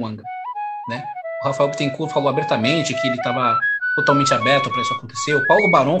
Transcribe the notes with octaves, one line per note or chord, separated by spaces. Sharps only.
F#5
B5
G#5
B5
F#5
G#5
F#5
E5
F#5
G#5
E5
E5
E5
F#5
E6
G#6
F#6
E6
C#6
C#6
C#6
F#6
G#6
C#7